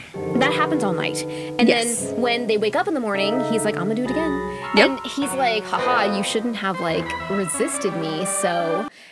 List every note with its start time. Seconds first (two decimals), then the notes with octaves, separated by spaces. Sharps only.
0.14 F2 D3 D#3 G4
0.34 B4 F#5 B5
1.96 C3 G#3 C#4
3.14 C#3 D#4 A4 E5 F5 B6
3.57 D3
4.04 C2 F#3 G#4 B5 A6 A#6
4.61 A5 A#5 C6 C#6 E6 F6
5.22 F#3
5.77 F2 B3 C4 D#5
6.74 C5
6.89 E2
7.06 B5
7.20 E5
7.54 C#4
7.74 D5
7.87 G3
8.05 G3
8.20 D5
8.43 G5
8.60 D4